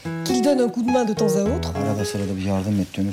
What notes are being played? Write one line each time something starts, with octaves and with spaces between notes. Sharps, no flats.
E3
F#4
G#5
D#3
E2
C#3
G#4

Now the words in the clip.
qu'il donne un coup de main de temps à autre Arada sırada bir yardım ettiğini